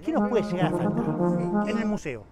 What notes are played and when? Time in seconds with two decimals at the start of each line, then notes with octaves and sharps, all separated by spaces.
0.15 G#3
0.50 F3
0.60 D#3
0.71 F3
0.83 G#3
0.95 A#3
1.05 D#3
1.17 F3
1.51 G#3